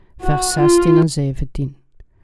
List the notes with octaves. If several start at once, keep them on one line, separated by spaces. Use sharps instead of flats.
F#4
F4